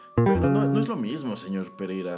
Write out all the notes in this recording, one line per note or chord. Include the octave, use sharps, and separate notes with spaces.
A#2
G3
F2
C#3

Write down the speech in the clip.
Pero no, no, es lo mismo, señor Pereira.